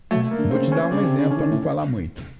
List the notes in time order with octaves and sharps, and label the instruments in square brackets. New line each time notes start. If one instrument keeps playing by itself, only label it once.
[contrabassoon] F#3 [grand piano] A3
[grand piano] A#3
[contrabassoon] D3
[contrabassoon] C#3 [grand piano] C4
[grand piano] C#4
[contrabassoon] C#3 [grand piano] D4
[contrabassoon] C3
C#3
[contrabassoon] D3 [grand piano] C#4
[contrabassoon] E3
D#3
A2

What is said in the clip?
É. Vou te dar um exemplo para não falar muito.